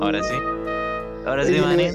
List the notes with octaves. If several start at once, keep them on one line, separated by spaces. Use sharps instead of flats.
A2 E3 D#5
D#5